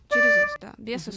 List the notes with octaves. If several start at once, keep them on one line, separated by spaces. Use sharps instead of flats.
D5